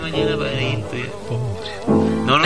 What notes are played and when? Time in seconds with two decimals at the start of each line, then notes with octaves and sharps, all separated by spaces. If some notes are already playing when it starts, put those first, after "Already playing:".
0.13 D#2 C#3 E3 G#3 A4 C#5
1.87 F#2 E3 A3 C4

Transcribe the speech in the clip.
mañana para ir a estudiar. No, no, no.